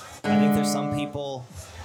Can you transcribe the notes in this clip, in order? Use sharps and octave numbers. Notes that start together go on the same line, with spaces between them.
D3 G#3